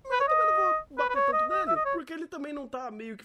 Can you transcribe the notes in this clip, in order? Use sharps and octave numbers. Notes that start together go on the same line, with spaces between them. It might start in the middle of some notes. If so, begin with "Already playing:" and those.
B4
C#5
D#5
B4
B4
C#5
D#5
D#5
E5
D#5
C#5